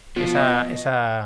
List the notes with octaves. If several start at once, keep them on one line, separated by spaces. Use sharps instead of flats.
B2 F3
D#5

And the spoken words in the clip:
esa,